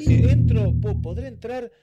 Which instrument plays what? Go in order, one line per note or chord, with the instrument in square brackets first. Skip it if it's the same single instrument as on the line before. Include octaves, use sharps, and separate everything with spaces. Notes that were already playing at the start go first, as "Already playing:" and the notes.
[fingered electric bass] D#1 E2 A#2 C4